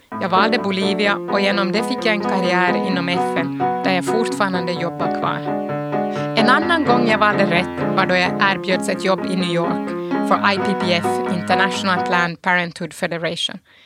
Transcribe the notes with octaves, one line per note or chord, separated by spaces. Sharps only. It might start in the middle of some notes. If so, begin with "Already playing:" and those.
A2
F#3 A3 D4
A2
F#3 A3 D4
F3
G#3 B3
F3
G#3 B3
F3
G#3 B3
F3
G#3 B3
C#3
F#3 B3 F#4
C#3
F#3 B3 F#4
C#3
F#3 B3 F#4
C#3
F#3 B3 F#4
D3
G#3 D4 F#4
D3
G#3 D4 F#4
D3
G#3 D4 F#4
D3
G#3 D4 F#4
F2
D3 F3 G#3
F2
D3 F3 G#3
F2
D3 F3 G#3
F2
D3 F3 G#3
F3
G#3 C#4
F3
G#3 C#4
F3
G#3 C#4
F3
G#3 C#4
G#2
F#3 B3 F#4
G#2
F#3 B3 F#4
G#2
F#3 B3 F#4
G#2
F#3 B3 F#4